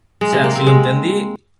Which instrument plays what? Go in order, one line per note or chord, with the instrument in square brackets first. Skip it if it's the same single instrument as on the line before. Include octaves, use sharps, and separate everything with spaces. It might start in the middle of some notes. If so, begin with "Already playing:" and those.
[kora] G#3
C3
A#3
C4
G#3